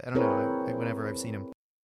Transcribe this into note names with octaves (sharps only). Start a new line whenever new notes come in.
C4 E4 G#4 A#4 B4 C#5